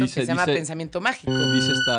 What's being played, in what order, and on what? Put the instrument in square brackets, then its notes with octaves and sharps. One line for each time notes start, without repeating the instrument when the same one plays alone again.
[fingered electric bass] C3 [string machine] F#6